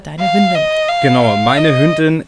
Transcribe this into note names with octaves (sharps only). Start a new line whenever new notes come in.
F5
D#5
F5
F5
D#5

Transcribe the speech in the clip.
deine Hündin. Genau, meine Hündin